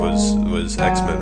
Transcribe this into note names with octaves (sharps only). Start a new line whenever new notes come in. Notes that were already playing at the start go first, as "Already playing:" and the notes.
Already playing: G#3 A#3
F#3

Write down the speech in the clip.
was was X Men,